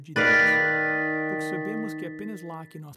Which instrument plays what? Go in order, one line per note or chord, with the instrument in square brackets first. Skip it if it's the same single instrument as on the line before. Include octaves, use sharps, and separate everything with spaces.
[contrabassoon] D#3 [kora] B4 D5 F5 [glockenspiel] A6 B6